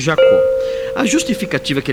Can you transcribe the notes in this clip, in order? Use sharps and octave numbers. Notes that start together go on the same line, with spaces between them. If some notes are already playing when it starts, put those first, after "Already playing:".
A#4 C5